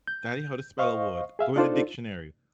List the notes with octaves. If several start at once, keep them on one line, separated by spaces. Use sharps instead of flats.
G6
C5 D#5 F5 C#6
G#4 E5 F5
D4 D#4 F4 A4 C5 D5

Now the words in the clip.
Daddy, how to spell a word? Go in the dictionary.